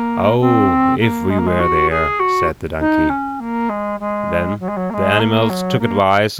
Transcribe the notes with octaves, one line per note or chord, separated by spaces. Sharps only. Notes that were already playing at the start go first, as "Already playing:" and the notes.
Already playing: A#3
C4
A#3
G#3
A#3
G#3
F#4
G#4
F#4
D#4
C#4
A#3
G#3
G#3
F#3
G#3
F#3
A#3
G#3
A#3
F#3
A#3